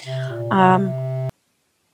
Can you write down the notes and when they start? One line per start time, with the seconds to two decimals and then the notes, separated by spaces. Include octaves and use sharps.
0.04 C3
0.29 A#2
0.55 C3
0.82 C3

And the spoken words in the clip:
Ähm,